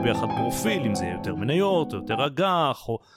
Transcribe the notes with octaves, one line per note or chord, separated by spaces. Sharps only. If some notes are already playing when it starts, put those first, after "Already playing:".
Already playing: C3 E3 G#3 C4 G5 G#5
A5
G#5
C3 G5
C#5
E3 G#3 C4
F#5
D#3
G#3 B3
D#3 G5